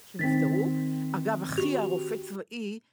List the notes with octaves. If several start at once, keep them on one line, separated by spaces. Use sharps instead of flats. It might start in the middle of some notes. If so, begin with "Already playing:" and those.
D#3 C4 A6 B6
F#4 G4 F7